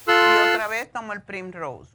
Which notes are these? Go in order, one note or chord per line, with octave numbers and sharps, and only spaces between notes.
F4 A4 C6 E6 F#6